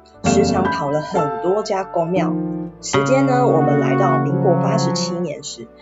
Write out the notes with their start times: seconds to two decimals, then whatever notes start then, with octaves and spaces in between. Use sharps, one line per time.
0.24 F#1 E2 G3 A3 F5 E7
0.65 B5 G6
1.14 A4 F5 A5 E6
2.16 D#3 F3
2.94 C#3
3.46 A#3 F#4
4.26 F3 F#3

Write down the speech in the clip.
时常跑了很多家公庙。时间呢，我们来到民国八十七年时，